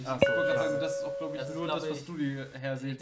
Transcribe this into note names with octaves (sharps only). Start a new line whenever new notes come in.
C#5 F#6